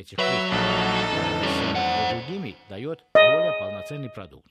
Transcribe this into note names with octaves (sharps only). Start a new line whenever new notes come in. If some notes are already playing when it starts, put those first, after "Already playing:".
F#3 B4 E5
A#1 D#4 A4
F2 D3 E3
G3 C#4
C5 F#5
D#5